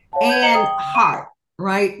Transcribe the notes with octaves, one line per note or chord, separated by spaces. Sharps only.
C#5 F5 F#5 A5
G6 G#6
C5 D#5 A#5 C#7 F#7 G7
G5 D#6
F5 C#6 D#7